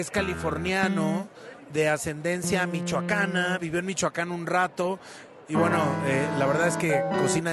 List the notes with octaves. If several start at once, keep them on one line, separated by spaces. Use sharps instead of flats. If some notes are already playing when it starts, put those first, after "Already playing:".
E2
G3
F3
G#2 C3 G#3 B3 D5 C#6
E3 E4 D5 G5
A3 D4 E4
D#3 C#5 G5
G3 F#4 B5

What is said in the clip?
es californiano, de ascendencia michoacana, vivió en Michoacán un rato. Y bueno, la verdad es que cocina